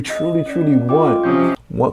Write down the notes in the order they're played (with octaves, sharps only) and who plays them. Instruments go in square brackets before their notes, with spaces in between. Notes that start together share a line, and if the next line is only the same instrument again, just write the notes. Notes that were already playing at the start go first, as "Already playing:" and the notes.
[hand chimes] D#5
C#4 D5
[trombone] F4 [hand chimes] D#5 G5 D6
[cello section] C3 F3 C#4 [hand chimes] D#6 G6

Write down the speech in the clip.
truly, truly want what